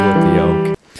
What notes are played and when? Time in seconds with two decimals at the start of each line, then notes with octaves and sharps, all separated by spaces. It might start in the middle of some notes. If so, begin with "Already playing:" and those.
Already playing: G3 G4
0.15 E3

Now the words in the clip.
ļoti jauki.